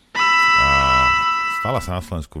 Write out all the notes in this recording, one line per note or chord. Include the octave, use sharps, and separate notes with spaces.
B5 E6